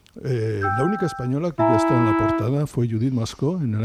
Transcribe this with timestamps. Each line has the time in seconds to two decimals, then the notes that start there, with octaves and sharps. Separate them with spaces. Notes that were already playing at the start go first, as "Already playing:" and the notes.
0.61 G5 E6 G6
1.59 E4 E5 G#5 A#5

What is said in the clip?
eh, la única española que ha estado en la portada fue Judith Mascó en el